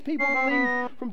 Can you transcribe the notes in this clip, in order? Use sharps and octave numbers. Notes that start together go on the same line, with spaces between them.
C#4 C7
C4
B3 B6
A#6